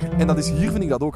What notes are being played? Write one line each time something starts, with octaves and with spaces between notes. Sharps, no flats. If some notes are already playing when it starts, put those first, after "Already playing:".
E3
F3
G3